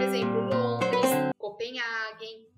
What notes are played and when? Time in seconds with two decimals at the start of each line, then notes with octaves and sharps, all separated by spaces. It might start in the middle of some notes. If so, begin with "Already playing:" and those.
Already playing: G3 C4
0.22 A#2
0.51 A#2
0.81 F#3 C5
0.93 B4
1.03 C4 C5
1.11 D3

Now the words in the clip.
exemplo Londres, Copenhague,